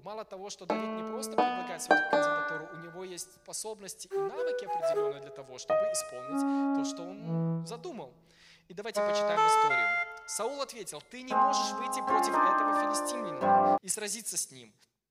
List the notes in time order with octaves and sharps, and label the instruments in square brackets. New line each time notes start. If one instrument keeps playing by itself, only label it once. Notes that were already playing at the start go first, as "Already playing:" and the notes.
[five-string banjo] A3
B3
G5
D4
[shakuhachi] G4
B4
G#5
E5
G#4
[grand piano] D#5
[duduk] C#4
E3
[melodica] G#3
A4
F5
[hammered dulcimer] G#3 C4
C4 C#4 F4
D4 D#4 A#4 D5
D5
G2 C3 F3 G3